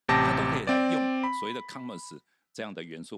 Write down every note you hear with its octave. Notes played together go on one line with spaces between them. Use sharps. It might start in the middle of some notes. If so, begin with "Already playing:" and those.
A1 C3 G4 A5 D6 A#6
C4 D5
B5